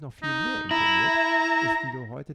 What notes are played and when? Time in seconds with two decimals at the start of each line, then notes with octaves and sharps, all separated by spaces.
0.23 D#4
0.71 E4 A#5